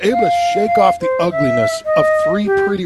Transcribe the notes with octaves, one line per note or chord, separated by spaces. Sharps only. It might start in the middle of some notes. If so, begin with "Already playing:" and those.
F5
F5
C5
E5
D#5
G4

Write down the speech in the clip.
able to shake off the ugliness of three pretty